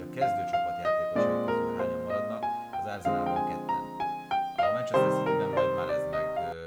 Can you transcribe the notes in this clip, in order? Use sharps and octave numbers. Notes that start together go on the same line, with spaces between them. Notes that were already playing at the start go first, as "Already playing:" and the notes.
Already playing: D3 F3 C4
F5
F5
D#5
A#2 G#3 C4 D5
A#4
C5
D#5
G#5
G5
D3 F3 G#3 C4 F5
G5
G#5
A#5
G#5
G5
F5
D#5
C3 D#3 G3 C5
A#4
D5
C5
D5
D#5
F5